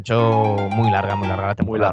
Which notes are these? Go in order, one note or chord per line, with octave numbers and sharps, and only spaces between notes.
C#4 E4 A4
G#5
G5
F5
G5
G#5
A#5
A#5
E4 G4 A#4 A5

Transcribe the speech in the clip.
hecho muy larga, muy larga la temporada.